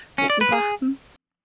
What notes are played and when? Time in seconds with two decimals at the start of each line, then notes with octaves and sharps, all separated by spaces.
0.18 C#4
0.30 D5
0.41 B4
0.52 G#4